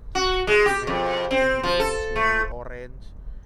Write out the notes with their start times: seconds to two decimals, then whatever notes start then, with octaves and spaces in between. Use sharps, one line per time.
0.15 F#4
0.47 G#3
0.66 G4
0.87 F2
1.31 C4
1.63 F3
1.80 A4
2.16 A3